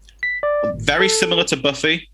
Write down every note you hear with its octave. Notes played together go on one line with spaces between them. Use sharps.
B6
D5
G#1
A4